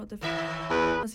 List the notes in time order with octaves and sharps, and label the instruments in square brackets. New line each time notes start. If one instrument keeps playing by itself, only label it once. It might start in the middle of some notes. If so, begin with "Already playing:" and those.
[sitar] A2 D#3 E5
[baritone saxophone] E2 [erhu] B4